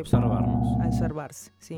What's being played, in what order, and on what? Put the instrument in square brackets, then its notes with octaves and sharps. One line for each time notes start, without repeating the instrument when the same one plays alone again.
[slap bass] C2 A#2 B3